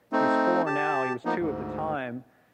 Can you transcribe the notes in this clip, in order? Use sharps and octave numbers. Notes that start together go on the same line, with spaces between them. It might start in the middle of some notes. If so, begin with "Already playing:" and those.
A3 C4 D#4
G4 A5
F3 A#3 B3 D#4
D2 G#2